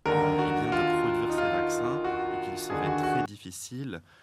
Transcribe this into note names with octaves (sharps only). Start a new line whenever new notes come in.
D#2 D3 A#4
F#4
F4
D#4
F4
F#4
D#2 D3 G#4
F#4
F#4